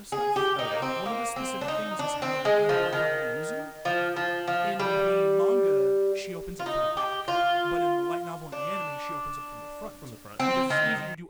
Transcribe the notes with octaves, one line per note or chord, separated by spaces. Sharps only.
G#4
G4
D#4
A#3
C4
A#3
C4
D4
D#4
D4
C4
G#3
F3
D#3
F3
F3
F3
G3
F4
D#4
G4
F4
D4
C4
D#3